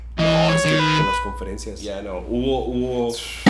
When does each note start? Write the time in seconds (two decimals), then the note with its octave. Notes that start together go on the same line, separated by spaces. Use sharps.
0.19 E3 D#5
0.49 C#5
0.65 D#3
0.80 B4